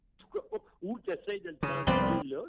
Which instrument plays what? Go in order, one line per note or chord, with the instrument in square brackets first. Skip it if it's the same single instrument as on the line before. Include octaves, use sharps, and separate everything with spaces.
[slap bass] C#3
[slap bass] C2 F3 B3 [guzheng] C4 B4 D5